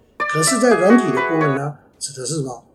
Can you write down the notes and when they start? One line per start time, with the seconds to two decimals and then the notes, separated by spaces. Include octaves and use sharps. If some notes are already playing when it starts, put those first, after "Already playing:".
0.20 D5
0.47 E5
0.71 G#4
0.90 F#4
1.17 B4
1.41 C#5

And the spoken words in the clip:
可是，在软体的部分呢，指的是什么？